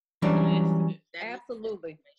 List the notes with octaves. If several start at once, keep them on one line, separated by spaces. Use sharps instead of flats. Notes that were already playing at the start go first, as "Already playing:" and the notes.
E3 F#3 G3 C#4 D4